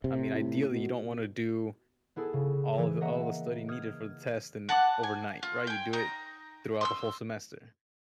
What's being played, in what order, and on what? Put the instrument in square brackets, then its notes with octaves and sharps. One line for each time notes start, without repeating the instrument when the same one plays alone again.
[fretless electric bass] C3
[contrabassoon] A2
B2
[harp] B3 E4 G#4 A4
C#3
E3
A#3 D#5 E5 F#5 A#5
D#6 F6 G#6
[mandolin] F#5 A5 A#5 D6
G#5
F4
G5 G#5
D#4 A#5
C6 D#6 E6